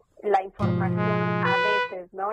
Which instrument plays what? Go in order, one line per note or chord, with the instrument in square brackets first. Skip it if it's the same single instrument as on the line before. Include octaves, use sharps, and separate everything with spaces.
[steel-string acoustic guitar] G#2 B2 F3
[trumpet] G#3
B4